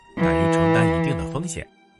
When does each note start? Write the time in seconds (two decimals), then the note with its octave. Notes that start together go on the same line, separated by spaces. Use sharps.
0.18 E3